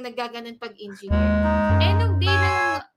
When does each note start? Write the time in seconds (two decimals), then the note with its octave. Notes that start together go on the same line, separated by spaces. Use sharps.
1.10 D#2 G#3
1.44 D#4
1.69 F#2
2.27 C#5 G#5 E6
2.42 C6